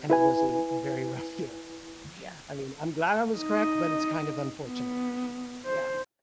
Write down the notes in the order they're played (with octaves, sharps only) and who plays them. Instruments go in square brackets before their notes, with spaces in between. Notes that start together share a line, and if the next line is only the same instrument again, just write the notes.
[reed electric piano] E4 B4 G#5
[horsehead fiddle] D#4 D#5
B3
C5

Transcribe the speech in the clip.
and it was a very rough year. Yeah. I mean, I'm glad I was correct, but it's kind of unfortunate. Yeah.